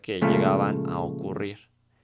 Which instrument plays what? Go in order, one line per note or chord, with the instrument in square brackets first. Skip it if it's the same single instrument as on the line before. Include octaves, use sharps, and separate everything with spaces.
[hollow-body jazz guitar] A#2 C#3 F3 G#3 A3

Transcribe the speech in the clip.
que llegaban a ocurrir,